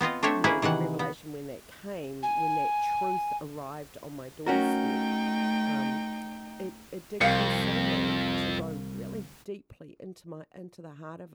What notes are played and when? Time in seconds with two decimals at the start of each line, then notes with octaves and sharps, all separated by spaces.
0.01 B3 C4 F4 D#5
0.23 A3 C4 D4 C5 C#5 E5
0.44 A#3 C#4 E4 G#4 B4
0.62 C3 D#3 E3 F#5
0.99 B3
2.23 G#5
4.46 A3 C#4 D#4 F#4 A#4 G5
7.21 C2 F2 F5 G5 C#7